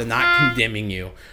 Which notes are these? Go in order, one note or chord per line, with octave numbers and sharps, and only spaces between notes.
F4